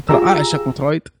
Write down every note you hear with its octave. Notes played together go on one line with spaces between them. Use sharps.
F4 G4 G#4 A#5 E6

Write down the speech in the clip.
ترى أعشق مترويد.